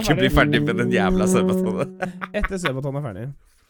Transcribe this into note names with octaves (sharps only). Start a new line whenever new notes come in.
D3
F#3